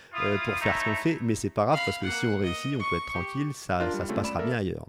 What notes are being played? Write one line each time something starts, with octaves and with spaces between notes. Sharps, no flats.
E4 F4 F5 D#6
A3 D#4 E4 C#5 E5 A#5
F5 B5
A#3 F#5
D#5
C#6
G4
D4 F4 A#4
G3
C3 G#3 A3 C#4 F4
D5 B5 E7
A#3 A4 A#4 E5